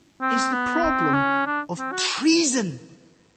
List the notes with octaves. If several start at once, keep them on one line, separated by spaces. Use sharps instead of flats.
C4
B3
C4
C#4
D4
C4
F#4